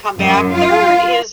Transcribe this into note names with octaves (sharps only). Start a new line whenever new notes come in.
F#2
F4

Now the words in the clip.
come back. Third is